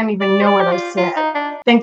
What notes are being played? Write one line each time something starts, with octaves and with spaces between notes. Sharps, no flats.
D5
C5
D5
G4
F4
F4
D#4
D4